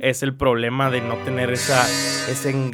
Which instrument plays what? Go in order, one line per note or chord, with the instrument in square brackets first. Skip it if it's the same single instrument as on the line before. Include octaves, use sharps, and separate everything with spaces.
[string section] G2 B3 B5 [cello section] G4 D5
[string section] C#3 [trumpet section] D4 D#4 [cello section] B4 D#5